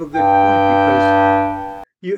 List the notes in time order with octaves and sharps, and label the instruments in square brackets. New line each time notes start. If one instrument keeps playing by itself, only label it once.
[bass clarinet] G2 [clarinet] G5